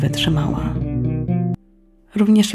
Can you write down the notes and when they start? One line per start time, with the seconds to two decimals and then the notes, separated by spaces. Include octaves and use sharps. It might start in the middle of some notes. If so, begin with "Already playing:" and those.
Already playing: A2
0.10 D3
0.21 B1
0.33 D3
0.50 D3
0.57 B1 D#3
0.75 D#3
0.81 D3
0.93 B2
1.04 D#3
1.28 B2 F3